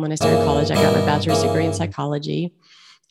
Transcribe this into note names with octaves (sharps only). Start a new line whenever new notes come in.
D#2 G#2 C#3 E3 A#3
G2
E2
G2
G2 B2 G3 B3 E4 A#4
G#2
G2
G2
C#3 E3 A#3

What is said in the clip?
When I started college, I got my bachelor's degree in psychology.